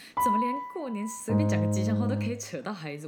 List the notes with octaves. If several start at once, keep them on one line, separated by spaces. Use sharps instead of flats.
B5
G#2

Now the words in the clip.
怎么连过年随便讲个吉祥话都可以扯到孩子？